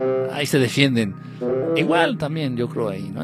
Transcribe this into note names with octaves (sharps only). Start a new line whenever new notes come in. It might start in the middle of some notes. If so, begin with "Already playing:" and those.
Already playing: C3
B2
C3
E3
D3
E3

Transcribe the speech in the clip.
ahí se defienden. Igual también, yo creo ahí, ¿no?